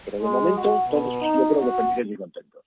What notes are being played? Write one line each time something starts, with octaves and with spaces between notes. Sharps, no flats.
G#3
F#4
B2
D#4
F#4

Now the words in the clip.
Pero de momento, todos yo creo que felices y contentos.